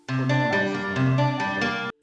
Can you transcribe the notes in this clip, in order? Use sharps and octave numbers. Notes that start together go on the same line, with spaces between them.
C3
D4
G3
A#3
C3
D4
G3
A#3